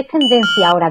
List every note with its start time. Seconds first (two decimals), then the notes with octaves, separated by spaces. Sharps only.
0.21 F#7
0.43 F6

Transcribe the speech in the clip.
es tendencia ahora?